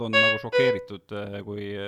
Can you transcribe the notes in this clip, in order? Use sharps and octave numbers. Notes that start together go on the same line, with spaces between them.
C#5
B4